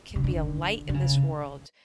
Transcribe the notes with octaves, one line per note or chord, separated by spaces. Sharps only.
C#3
D3
D3
C#3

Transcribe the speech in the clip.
can be a light in this world,